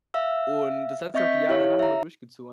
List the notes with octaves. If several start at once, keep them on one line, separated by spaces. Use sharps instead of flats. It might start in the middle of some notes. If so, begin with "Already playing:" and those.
E5 F5 E6
C4 D#5 E5 C#6 G6 B6
E4 G4 C#5 F5
E5 A#5